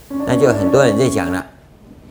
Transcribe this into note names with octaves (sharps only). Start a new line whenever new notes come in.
C#4
D4
C#4
E4
D4
C#4
D4
C#4